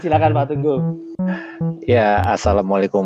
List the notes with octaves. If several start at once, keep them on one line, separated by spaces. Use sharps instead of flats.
G#2
A2
B2
C#3
E3
F#3
E3
G#2
F#2
E2